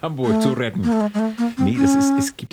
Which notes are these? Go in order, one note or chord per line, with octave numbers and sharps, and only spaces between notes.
A3
A#3
A3
G#3
G#3
A3
A#3
C4
C#4